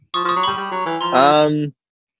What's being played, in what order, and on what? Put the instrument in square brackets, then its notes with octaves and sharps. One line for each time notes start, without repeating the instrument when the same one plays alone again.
[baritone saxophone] F3 [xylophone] C#6 D#6
[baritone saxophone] F3
[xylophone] C#6 D#6
[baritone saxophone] F#3
[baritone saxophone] G3 [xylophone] B5 C#6
[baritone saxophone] G3
F#3
E3
[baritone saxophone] F3 [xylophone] A#5 C6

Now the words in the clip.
Um,